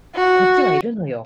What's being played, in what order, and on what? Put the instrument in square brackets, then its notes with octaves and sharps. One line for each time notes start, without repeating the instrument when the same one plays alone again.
[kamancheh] F#4